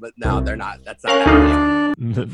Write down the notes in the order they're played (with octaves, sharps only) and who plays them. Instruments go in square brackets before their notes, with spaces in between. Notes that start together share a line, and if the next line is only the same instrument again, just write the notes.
[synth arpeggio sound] C2
[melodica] C#4 [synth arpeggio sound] A#4 F5 F#6
[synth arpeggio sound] D2 D#4 F4 [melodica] D4